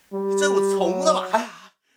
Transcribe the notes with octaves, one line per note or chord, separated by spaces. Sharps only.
G3
F#3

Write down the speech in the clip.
你这有虫子吧？哎呀，